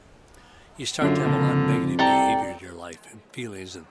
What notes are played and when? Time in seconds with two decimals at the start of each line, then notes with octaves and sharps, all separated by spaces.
1.02 F#2 D3 D4 F4
1.25 F2 C#3 A#3 D4
1.99 C2 A4 D5 G5 A#5